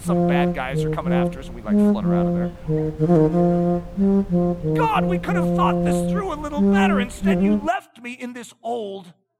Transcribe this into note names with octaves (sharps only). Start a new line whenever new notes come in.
F3
D#3
F3
G#3
F3
D#3
D#3
F3
D#3
F3
G3
F3
D#3
F3
F3
G3
G3
F3
G3
G#3